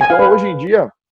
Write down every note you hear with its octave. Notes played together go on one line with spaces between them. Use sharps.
G#5
F5
B4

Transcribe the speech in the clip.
Então hoje em dia,